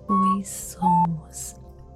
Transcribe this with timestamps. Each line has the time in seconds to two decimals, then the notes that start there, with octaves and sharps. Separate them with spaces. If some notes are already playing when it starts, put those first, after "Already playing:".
0.09 C#6
0.81 G#5
0.85 A5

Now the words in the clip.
pois somos